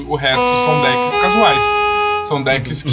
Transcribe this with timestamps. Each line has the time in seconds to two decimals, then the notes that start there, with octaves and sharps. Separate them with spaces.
0.34 B3
1.11 G#4